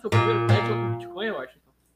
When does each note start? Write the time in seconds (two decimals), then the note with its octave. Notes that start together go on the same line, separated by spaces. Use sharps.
0.12 A#2
0.49 A#2